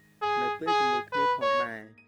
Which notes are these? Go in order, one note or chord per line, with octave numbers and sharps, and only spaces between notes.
G#4
G#4
B4
C#5